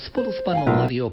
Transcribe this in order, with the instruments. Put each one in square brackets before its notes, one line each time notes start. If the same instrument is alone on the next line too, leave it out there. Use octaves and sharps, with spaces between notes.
[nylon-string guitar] C5
F5 G5 G#5
[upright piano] B1 [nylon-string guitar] F4 A#4 B4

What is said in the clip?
spolu s Panou Mariou